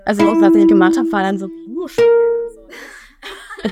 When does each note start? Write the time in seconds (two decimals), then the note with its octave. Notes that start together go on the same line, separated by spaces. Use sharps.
0.19 E4
1.98 A#4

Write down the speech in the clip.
Also, was ich gemacht habe, war dann so Bingo spielen und so.